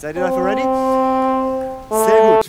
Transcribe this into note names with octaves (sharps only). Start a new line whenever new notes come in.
C4
A3